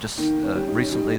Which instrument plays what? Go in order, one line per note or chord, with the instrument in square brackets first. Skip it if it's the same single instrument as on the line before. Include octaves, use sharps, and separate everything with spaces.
[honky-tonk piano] D#3 [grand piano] A#3
[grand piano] C#4
[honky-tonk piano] G3
[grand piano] D#4
C#4
[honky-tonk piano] G3 [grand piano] D#4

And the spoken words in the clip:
just uh, recently